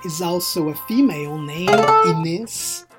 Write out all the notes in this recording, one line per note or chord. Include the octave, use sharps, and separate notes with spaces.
G#4
F5
A4
D5
A4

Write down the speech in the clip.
is also a female name, Ines.